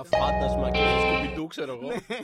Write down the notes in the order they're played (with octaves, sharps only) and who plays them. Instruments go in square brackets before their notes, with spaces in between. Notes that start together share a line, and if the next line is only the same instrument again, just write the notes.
[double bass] B1 E2 [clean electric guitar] D#5 G#5
[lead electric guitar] C4 [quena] A4